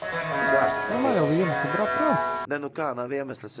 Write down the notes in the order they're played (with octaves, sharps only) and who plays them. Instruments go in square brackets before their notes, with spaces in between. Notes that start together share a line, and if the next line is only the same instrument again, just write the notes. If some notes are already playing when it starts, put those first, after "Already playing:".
[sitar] F#3 [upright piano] D#5
[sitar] E3
D#3
[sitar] C#3 [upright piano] D#5
[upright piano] E5
F#5
[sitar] B2 [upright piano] D#5
[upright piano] D#5
[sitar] D#3
[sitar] C#3 [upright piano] F#5
[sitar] B2 [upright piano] F#5
[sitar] B2 [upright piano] E5
[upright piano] E5
G#5